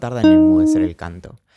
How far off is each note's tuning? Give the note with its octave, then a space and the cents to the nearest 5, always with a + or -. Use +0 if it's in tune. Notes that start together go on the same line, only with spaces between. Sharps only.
D#4 +0